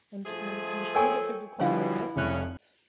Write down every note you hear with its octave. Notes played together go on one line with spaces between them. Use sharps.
F3 A3 G#4
A4 A#4 C#5 G5 G#5 C#6
F#2 B2 D3 F3 G3 E4 C#5 F5
F1 A2 C#3 C#4 E5 F#6